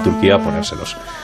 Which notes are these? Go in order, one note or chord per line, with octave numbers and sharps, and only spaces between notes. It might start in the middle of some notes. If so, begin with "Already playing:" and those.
Already playing: A3
G#3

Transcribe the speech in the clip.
Turquía a ponérselos.